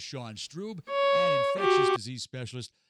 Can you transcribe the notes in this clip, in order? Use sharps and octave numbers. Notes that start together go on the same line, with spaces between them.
C#5
F#4 G4